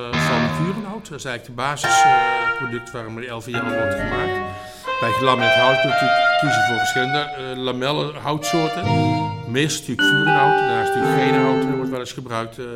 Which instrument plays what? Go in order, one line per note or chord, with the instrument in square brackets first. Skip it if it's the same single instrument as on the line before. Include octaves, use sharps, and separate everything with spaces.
[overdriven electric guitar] D#2
[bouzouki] F4 G5 [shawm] A#4
[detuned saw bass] B2 [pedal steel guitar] C#4 G#4 F5
[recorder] C#5
[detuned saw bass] G2
[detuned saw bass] F1 [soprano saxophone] D4 [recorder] D#5
[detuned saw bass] G2 [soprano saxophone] F#4
[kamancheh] C5
E5 G5
D#5 F5
F#5
[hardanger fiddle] D5 F5
[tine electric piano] G#2 B2 D#3 [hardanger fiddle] A#4 F5
[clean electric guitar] G3 D4 [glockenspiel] F#6 F#7
[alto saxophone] G4 [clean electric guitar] G#5
[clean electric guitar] D#3 C4 C#4 [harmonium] A4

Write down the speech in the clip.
van vurenhout. Dat is eigenlijk het basisproduct waarom de LVL wordt gemaakt. Bij gelamineerd hout kun je natuurlijk kiezen voor verschillende lamellen Meest natuurlijk vurenhout, daarnaast natuurlijk grenenhout wordt wel eens gebruikt.